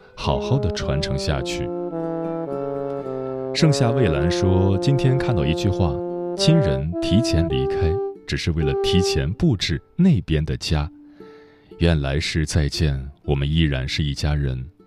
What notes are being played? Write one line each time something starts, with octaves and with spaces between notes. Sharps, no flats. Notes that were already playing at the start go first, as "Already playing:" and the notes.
G#3
G3
F3
E3
C#3
C3
C#3
F3
F3
G3
E4
G4
G4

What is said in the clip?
好好的传承下去。”盛夏蔚蓝说：“今天看到一句话，亲人提前离开。”只是为了提前布置那边的家，愿来世再见，我们依然是一家人。